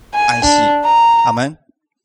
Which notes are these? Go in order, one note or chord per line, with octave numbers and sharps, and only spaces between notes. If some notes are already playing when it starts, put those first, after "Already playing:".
G#5
D4
A#5